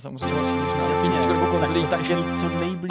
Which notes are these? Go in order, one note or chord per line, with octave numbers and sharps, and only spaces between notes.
F2 C4 A4 D6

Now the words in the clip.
samozřejmě horší než na Jasně, PC nebo konzolích, tak, tak je, mít co nejblíž.